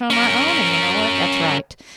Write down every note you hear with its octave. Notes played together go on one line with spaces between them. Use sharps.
C#4 A#4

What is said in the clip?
on my own, and you know what? That's right.